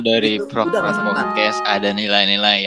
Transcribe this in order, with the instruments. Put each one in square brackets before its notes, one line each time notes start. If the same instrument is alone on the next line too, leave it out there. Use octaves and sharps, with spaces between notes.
[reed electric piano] C#4
[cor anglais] F4
[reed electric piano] F#3 G#3 A3
[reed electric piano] F#4 G#5 A5 [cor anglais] D#5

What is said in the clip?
angkat, dari gitu, kelar. Podcast ada nilai-nilai